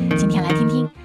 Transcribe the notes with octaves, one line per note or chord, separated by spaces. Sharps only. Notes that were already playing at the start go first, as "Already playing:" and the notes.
Already playing: F2 A#3
D#3
D#3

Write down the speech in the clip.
今天来听听